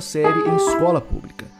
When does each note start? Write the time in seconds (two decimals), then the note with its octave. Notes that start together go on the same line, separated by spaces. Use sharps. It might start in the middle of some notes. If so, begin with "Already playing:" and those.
0.24 G#4
0.46 G4
0.67 E4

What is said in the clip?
série em escola pública.